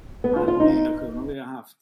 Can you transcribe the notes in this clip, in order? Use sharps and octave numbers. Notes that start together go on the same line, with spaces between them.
B3
F4
F4
D#4